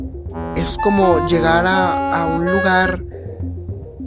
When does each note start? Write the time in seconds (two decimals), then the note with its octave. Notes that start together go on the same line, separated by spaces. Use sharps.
0.32 E2
0.79 A5
1.02 F4
1.30 A#2
1.73 C#4
2.46 C#5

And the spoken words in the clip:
Es como llegar a, a un lugar